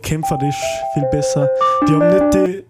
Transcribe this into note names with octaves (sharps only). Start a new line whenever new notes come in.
G5
G5
E5
G5
C5
C5
C5
D6
D4
D5
D4